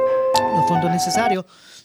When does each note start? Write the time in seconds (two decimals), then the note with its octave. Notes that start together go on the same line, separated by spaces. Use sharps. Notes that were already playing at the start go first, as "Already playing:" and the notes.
Already playing: C5
0.34 A5
0.75 F#5
1.15 F#5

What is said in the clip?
fondos necesarios